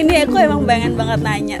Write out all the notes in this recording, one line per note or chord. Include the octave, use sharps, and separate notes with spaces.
D4
C#4
B3
A3
F2 D3 G#3
G#3
A3
D3
F2 C#3 F3
D3